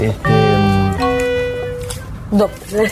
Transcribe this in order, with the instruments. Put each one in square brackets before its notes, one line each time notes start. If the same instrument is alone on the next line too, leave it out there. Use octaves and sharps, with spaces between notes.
[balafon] D#3 [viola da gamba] G4
[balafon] C4 F#5 C#6 [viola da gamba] B4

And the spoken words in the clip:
Este, mm, Dos.